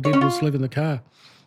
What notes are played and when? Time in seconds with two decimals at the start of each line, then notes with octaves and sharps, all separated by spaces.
0.05 C#5
0.13 C#4
0.21 F4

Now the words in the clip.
did was live in the car.